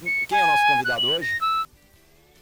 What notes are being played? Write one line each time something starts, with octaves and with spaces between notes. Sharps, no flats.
C#7
G#5
F#6
F#7
A#6
E6